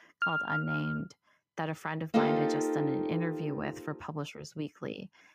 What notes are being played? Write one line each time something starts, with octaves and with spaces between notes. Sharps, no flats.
F6
A#3 D#4 F4 G4 A4 C5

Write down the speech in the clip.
called Unnamed that a friend of mine had just done an interview with for Publishers Weekly.